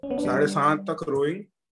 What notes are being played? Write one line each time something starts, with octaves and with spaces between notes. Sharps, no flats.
C#4
B3
D4
G3